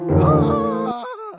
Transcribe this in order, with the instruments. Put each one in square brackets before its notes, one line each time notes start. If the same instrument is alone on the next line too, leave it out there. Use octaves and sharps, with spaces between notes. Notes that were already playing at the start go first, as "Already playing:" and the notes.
Already playing: [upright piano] E3 F3
[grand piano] E1 D2 D3 [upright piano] A#3
[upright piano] A3